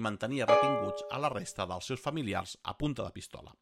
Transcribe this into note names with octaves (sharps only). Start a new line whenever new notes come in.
G#4 D5